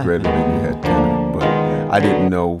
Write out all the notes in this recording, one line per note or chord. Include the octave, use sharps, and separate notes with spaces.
D#2 D#3 G#3 B3
D2 D3 F3 A#3 D4
D#3 G#3 B3 F4
D3 F#3 B3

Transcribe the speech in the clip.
grade, and then you had tenor. But Right. I didn't know